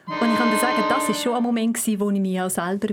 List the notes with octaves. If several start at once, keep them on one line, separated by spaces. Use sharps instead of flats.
D4 D#4 C6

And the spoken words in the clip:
Und ich kann dir sagen, das war schon ein Moment, wo ich mich auch selber